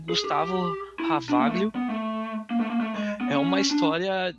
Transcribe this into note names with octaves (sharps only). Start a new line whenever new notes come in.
G#4
G4
E4
D4
A#3
A3
B3
A3
A#3
A3
A#3
A3
G#3
B3
C#4
D4